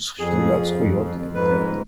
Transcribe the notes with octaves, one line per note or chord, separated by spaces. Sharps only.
F2 G#4
F3
F2
F2
F2
F2
G#2 B4
G#3